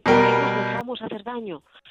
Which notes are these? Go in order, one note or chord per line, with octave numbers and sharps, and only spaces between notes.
B2 G3 A#4 G5